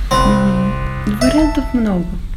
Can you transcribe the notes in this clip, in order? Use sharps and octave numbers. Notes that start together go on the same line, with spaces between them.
C2 C4 B5 F#6
E5
A5